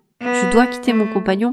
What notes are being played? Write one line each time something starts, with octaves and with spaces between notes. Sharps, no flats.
B3
A3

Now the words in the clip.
je dois quitter mon compagnon